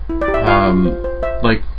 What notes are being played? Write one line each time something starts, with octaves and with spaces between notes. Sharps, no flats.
E4
D5
G4
E5
F4 F5
F4
C5
C5
C5 E5